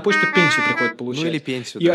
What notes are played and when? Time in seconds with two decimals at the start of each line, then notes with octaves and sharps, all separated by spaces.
0.10 D#4
0.34 D4
0.51 D#4
0.60 D4
0.76 E4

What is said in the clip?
почту пенсию приходят получать. Ну или пенсию, И да.